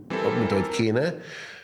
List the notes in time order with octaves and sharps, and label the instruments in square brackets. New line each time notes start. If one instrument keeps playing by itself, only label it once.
[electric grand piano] E3 G3 C4 E4 A4 [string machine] A#4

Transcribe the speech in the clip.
mint ahogy kéne,